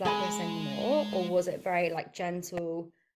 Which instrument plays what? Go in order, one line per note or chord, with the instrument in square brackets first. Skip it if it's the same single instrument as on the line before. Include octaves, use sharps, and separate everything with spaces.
[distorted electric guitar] G#3 C6 [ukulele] G#4 G#5 B5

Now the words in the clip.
like this anymore? Or was it very like gentle,